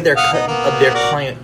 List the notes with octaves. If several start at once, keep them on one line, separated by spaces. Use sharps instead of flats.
F5 F#5 D#6
B3 D#4
A#3 B3
F#4 A#4 D5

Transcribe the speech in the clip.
their uh, their client